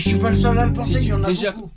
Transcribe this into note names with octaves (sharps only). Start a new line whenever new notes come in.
F#2 G3
G1
C#3
G1